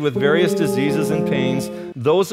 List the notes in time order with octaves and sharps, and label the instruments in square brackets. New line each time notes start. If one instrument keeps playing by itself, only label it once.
[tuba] G3 [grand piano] G#3
[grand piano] G#4
G#4
[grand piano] F3 [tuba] G#3
[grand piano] F3
F3
F3